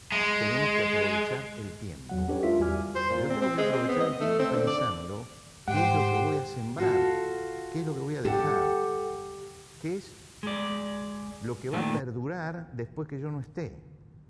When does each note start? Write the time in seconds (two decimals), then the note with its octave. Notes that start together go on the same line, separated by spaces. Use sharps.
0.12 G#3
2.09 E2 F#3 F#5
2.28 C#4 D4 G4 A4 B4 C#5
2.43 G#3 E4 F4 A#4 E5 B6
2.60 E2 G3 F#4 G#5 D6 F6
2.95 C5
3.10 A#2
3.30 C4
3.41 C4
3.58 G#3
3.72 C4
3.88 B3
4.00 D#5
4.20 A3
4.39 C4
4.53 D3
4.67 D5
5.68 G#2 G4 C5 F#5 G5
6.78 F4 F#4 A4
8.25 G4 A4 F#5
10.43 G#3 D5
11.73 A#2 D#3 A3 D4 G4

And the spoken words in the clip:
tenemos que aprovechar el tiempo. Y yo tengo que aprovechar el tiempo pensando qué es lo que voy a sembrar, qué es lo que voy a dejar, qué es lo que va a perdurar después que yo no esté.